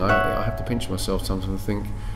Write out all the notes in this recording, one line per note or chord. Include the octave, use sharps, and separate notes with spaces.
C#5 E5 F#5